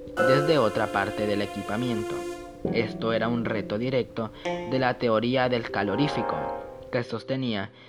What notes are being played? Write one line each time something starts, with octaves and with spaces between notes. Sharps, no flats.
F4 C5 E6 F#6
E3 F#3
F3
A#3 C4 C#4 D#4 F4 G#4